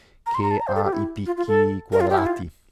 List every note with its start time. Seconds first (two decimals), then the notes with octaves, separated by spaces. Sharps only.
0.26 A#5
0.35 C6
0.42 A#5
0.51 A5
0.60 A#5
0.67 C5
0.76 A4
0.84 G4
0.93 E4
1.26 F4
1.37 F4
1.48 A4
1.92 A#4
2.01 F4
2.10 G4
2.18 E4
2.26 F4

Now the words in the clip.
che ha i picchi quadrati,